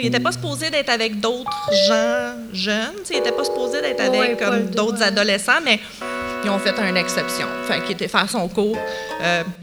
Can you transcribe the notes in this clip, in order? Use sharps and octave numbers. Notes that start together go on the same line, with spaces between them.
B2
G#5 D6
D5 B6
F#4 G#4 A#4 B4 D5 G#5
B3 F#4 C#5 E5
D3 A4 C5 D#5 A5
D#4 C#5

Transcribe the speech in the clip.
Il n'était pas supposé d'être avec d'autres gens jeunes. Il n'était pas supposé d'être Ouais, avec d'autres adolescents, mais ils ont fait une exception. Fait qu'il était faire son cours euh,